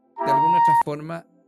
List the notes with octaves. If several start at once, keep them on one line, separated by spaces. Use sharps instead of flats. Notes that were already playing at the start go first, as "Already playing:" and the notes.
A#3 E4 G4 A#5